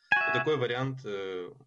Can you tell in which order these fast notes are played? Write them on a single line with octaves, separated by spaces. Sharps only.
G#5 F#4 E5